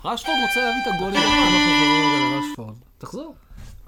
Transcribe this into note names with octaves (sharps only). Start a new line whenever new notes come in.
G5
D4 B5